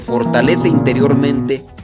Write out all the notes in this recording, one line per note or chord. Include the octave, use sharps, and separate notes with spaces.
A#3
E3
B2
C#3
A#2
B2
A#2
B2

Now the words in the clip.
fortalece interiormente,